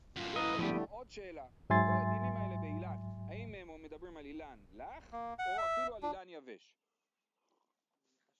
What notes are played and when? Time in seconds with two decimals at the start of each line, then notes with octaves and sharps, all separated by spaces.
0.16 F#2 A2 F4
0.36 E4 B4 D#5 F5 A#5
0.59 D3 F3 G3 A3 B3 G4
1.70 G#2 F#3 E5 G#5 C6 A6
5.12 A#3
5.39 F#5
5.58 E5
6.03 D4